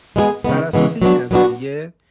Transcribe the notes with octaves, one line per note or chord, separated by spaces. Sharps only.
G#3 B3 E4 G#4
C#3 E3 G#3 B3
C#3 E3 G#3 B3
F#3 B3 D4 F#4
F#3 B3 D4 F#4